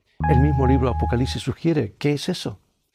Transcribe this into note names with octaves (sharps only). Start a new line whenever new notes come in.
D#2 G#5